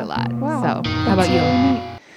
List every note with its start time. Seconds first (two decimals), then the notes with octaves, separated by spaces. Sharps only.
0.16 B2 A#3
0.86 F#2 A#2 D#3
1.20 B2 F5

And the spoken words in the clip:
a lot Wow, so how That's about you really neat.